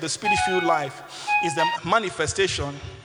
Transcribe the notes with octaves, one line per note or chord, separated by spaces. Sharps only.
G#5
F#5
G#5
A#5